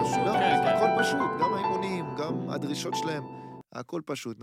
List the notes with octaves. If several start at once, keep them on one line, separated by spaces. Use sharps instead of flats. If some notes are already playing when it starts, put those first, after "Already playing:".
Already playing: C2 B2 G3 B3 D4 A5
G5
F#5
G5
F#5
E5
G5
F#6
C6
B5
A5
C3 F#3 B3 E4
A5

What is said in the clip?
פשוט, לא, כן, כן. הכל פשוט, גם האימונים, גם הדרישות שלהם, הכל פשוט.